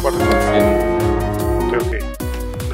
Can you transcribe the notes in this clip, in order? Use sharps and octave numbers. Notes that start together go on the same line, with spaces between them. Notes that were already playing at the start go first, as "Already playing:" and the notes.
Already playing: F3
G#2
C#5 F5
G#2
D#5 F#5
F3
F3
G#2
G#2
F3
F#3